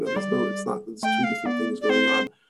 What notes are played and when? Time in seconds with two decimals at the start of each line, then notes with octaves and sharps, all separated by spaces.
0.05 C5
0.16 G3 D5
1.03 A3 G5
1.24 F5
1.46 B3 D5
1.81 D5
1.89 C4 C5